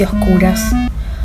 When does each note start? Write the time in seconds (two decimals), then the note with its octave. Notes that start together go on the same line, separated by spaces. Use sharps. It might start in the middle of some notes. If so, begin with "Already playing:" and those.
0.13 G#3
0.42 A3
0.72 B3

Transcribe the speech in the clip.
y oscuras.